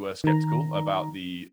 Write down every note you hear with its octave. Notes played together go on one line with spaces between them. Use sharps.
D#3 A#5